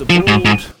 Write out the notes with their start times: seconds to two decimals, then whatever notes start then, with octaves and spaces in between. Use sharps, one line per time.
0.10 F3
0.28 G#2
0.45 G#2